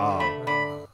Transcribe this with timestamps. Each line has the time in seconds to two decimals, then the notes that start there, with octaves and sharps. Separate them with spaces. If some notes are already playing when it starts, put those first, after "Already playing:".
Already playing: D3
0.20 A3 B5
0.47 D3 B5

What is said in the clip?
아. 어. 근데